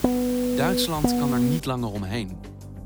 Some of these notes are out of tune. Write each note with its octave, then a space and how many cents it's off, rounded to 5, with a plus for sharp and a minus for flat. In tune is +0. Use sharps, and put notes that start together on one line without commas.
B3 +5
B3 -25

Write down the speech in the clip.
Duitsland kan er niet langer omheen.